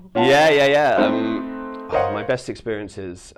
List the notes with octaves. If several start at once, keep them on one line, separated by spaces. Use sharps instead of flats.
C#4 F4 F#5 A5
A3 C4 D#4 B4 C5 D#5
A#4 C5 C#5 D#5 F5 F#5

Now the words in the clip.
Yeah, yeah, yeah. Um, oh, my best experiences.